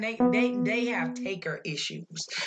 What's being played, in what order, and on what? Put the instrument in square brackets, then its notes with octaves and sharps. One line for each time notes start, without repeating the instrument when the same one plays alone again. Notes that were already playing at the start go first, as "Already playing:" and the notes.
[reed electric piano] B3